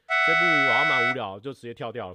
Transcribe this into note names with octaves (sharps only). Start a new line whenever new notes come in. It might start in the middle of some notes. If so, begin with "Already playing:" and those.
E5 F#5